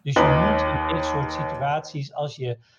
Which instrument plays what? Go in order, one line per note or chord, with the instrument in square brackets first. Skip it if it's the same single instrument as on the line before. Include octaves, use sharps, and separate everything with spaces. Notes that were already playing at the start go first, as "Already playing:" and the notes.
[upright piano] D#2 D#4 B4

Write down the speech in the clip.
Dus je moet in dit soort situaties, als je